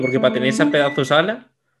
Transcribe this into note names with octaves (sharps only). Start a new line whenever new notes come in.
C#7
A3
D4
B6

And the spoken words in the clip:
porque para tener esa pedazo sala.